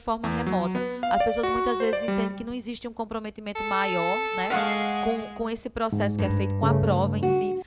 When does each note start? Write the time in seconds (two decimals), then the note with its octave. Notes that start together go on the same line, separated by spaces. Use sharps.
0.24 E2
0.46 F#3
0.75 B3
1.03 F5
1.20 D5
1.43 F#4
1.80 C5
1.93 D5
2.08 G3
3.55 A4
4.50 G#3 F5 F#5 C#6
5.92 G#2
6.19 G2
6.63 C#3 A3
7.23 F#4